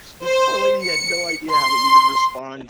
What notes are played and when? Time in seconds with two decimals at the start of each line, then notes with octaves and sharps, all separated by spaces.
0.25 C5
0.83 C#7
1.53 C6